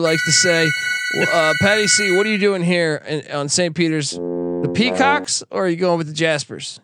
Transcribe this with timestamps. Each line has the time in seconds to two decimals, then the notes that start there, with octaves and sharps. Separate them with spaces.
0.05 F#6 B6 C#7
4.12 F2
4.84 F#2